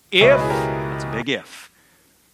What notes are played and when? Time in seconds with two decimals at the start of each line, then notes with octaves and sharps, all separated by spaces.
0.21 C#2 B2 C#5 E5
0.30 B4 D#5
0.40 E4 G#4
0.50 G4 A#4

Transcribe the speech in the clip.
If, that's a big if,